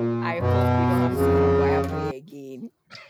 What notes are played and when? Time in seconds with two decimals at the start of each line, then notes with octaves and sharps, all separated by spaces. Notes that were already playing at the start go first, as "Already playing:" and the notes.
Already playing: A#2
0.38 F#2 B2
1.13 F2 C#3
1.89 D#3